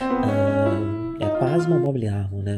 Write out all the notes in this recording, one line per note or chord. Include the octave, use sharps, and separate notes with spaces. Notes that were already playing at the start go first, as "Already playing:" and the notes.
C4
B3
C#4
C#4
E4
D#4
F4
F4
F4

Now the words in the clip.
Uh, é quase uma mobile armor, né?